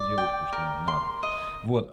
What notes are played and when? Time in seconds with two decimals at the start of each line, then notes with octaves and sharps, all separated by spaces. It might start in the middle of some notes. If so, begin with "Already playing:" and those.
Already playing: D5
0.18 G5
0.53 A#4
0.88 C6
1.23 D#5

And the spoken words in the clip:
девушка, что надо. Вот.